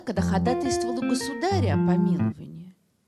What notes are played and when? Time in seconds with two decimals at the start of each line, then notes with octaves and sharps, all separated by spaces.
0.17 F2
0.47 F4
0.65 F4
1.02 C4
1.21 A#4
1.51 G2
1.73 F3
2.19 A2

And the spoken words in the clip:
когда ходатайствовал у государя о помиловании.